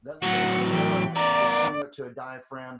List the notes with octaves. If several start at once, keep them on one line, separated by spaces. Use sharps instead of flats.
A2 F#3 F#5
E3 G5
B3 A#4 D5